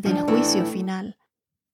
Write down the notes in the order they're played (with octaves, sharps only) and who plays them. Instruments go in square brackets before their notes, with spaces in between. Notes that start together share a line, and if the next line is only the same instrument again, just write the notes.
[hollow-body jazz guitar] G#2 E3 F3 [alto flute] D4
[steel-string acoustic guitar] A2 E3 E4 [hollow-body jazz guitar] A3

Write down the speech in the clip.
del juicio final,